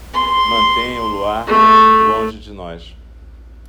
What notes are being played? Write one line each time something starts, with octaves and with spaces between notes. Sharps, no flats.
C6
A3